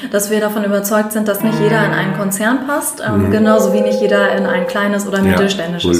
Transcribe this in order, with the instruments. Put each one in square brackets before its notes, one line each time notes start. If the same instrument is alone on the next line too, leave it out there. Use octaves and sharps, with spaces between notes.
[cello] D#3 [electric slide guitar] E4 A#4
[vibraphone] B4 C5 G#5
G5 A#5